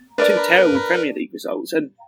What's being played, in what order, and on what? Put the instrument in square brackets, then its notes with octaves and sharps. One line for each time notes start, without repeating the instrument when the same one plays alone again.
[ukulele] D4 D5 [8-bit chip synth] A#4 B4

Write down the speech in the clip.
two terrible Premier League results, and